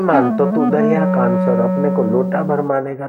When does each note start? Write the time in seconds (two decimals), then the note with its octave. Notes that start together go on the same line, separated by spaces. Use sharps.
0.12 C#4
0.21 B3
0.30 A3
0.39 F#3
0.51 A3
0.58 B3
0.70 F#3
0.76 A3
0.95 F#3